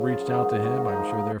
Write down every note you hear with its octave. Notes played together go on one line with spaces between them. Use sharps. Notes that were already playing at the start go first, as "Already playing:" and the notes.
Already playing: F#2 C#3 F3
F4
G#2 D#3 F#3
F#4
F4
G#2 F3 D#4